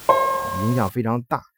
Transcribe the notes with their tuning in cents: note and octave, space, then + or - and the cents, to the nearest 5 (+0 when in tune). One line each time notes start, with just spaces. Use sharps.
C5 +40